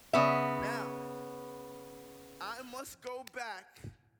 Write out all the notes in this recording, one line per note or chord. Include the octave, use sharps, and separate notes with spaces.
C#3 B3 E5